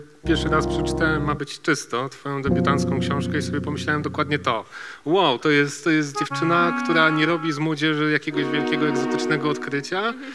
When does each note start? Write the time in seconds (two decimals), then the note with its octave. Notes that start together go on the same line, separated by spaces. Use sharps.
0.25 C2 F#2 D#3 F4
2.47 F#2 B2 F3
6.14 G#4
6.30 C#3 C#4
6.58 B3
7.10 E6
8.32 B3 D#4 F#4 A#4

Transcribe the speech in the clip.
pierwszy raz przeczytałem Ma być czysto, twoją debiutancką książkę i sobie pomyślałem dokładnie to. Wow, to jest, to jest dziewczyna, która nie robi z młodzieży jakiegoś wielkiego, egzotycznego odkrycia,